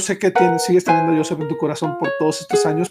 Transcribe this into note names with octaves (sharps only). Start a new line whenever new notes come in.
A#4 B4 F#5 A#5
E4 B4 C5 G#5
A#4
F4
C#5
G#4 F#5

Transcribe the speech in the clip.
sé que sigues teniendo a Joseph en tu corazón por todos estos años,